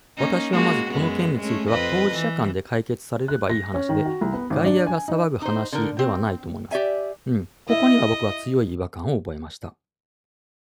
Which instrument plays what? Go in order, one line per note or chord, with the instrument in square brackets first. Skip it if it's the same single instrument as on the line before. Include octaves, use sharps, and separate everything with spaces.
[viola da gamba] A#3 C#4 D#4
G#3 A#3 F#4
F#2 G#3 B3
G#3 A3 C#4
F2 B4 D#5
E3
[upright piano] F#6
A#6
C#4
D#3
F#4
C2
B3
G#1
D4
G#5
D#4
[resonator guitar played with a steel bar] D#4 C5
D3 D#4 A#4
C4
G4 D5 E5 G#5
[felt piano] E4 E5 [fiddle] D#5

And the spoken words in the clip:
私はまずこの件については当事者間で解決されればいい話で、外野が騒ぐ話ではないと思います。うん。ここには僕は強い違和感を覚えました。